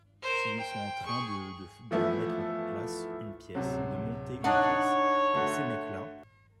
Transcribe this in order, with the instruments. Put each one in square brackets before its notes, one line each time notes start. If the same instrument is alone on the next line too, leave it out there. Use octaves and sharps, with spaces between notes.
[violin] A#4 C5
G5
G#4 C#6
[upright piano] E3 F3 A3 B3
[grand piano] D1 C3 F#3
[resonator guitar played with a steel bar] D4 D#4 F#5 [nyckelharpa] C#5
[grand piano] D3 A3 F#4